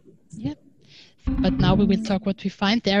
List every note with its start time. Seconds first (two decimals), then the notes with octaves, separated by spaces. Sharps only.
1.27 C4
1.38 C4
1.48 C4
1.59 D3
1.70 A3